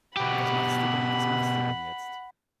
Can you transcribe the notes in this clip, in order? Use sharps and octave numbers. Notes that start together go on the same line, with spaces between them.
B2 G4 F#5 B5